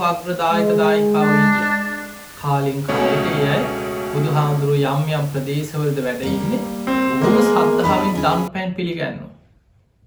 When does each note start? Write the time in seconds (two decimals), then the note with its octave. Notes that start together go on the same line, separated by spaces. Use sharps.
0.50 G#3
1.19 D4
2.88 C#2 B2 A3 C#4 C#5
6.23 G3 A#3
6.87 C4
7.21 G#3 A#3 B3 G#4 A#4
7.84 D4 E4 D#5 B5
8.15 C#4 G#4